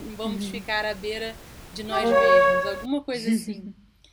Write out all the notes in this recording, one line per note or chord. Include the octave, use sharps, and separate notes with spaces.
G4
A#3
C#5